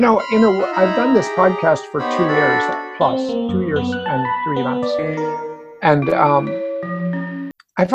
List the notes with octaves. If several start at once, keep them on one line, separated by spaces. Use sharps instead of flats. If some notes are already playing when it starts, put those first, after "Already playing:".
B5 C6 F6
F4 D#5 E5 F#5
D#4 E4 E5 A#5 B5
G4 G#4 G5 A#5
B3 D#4 G4 C5 C#5 B5
D4 F#4 A4 D5 B5
C4
A#3
F#2
B3
F#6
A5
B5
B3
D5
D#3
A#4
E4
E4
C#5
F3
C#4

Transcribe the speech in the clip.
know, in a, I've done this podcast for two years plus, two years and three months, and um, I've